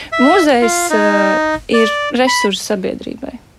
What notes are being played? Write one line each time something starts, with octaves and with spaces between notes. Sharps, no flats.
E5
F4
D#4
D5
B5